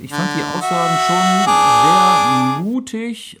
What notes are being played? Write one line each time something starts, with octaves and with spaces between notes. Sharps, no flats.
D3
F#4 E5
D4 G#4 D6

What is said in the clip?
Ich fand die Aussagen schon sehr mutig.